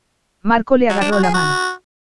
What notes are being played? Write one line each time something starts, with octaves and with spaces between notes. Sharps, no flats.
F#3
D4
F#4
G#4
F#4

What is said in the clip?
Marco le agarró la mano.